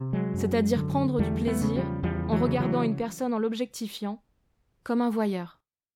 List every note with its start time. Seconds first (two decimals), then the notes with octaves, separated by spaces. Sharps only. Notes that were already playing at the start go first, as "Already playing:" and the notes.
Already playing: C3
0.13 F#3 G#3
0.34 F#2
0.76 D3
1.19 E2 G3 A3
1.47 A3 B3
1.61 C#3
1.75 F3 G3
2.03 E2 F3 G3
2.32 E3 F#3
2.46 C#3
2.60 E3 F#3